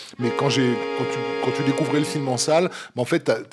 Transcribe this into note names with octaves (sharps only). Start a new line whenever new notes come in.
C#4 G#4 A#4 F5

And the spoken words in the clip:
mais quand j'ai quand tu quand tu découvrais le film en salle, bah, en fait